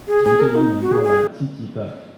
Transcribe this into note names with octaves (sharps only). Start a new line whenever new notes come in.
G#4
G#4
A#4
D#4
F#4
G#4
G#4